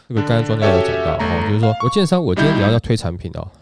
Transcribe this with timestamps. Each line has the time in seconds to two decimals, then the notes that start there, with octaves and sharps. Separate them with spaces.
0.17 D3 D4
0.62 C#4 F#4 G4 A4 C#5 E5
1.20 G1 A3 A#5
1.63 F5
1.80 C#6
2.36 B1 G3 D#4 E4 G6